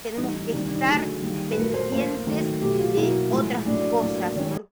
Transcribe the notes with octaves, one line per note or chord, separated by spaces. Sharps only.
A2 E3 G3 D#4
D#4
C3 D#3 G3 D4
D4
D#4
D3 F#3 A3 G#4
D#3 G3 A#3
B4
A#2 F#3 A3 A#4
C5
A2 F3 A#3 C5
D#3 F#3 A3
B2 F#3 A3 G4
F4
B2 F#3 A#3 E4
A2 F3 G#3
A2 F#3 A3 D4
A2 F#3 A#3
D#3 G#3 C#4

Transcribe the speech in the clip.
tenemos que estar pendientes de otras cosas? ¿Por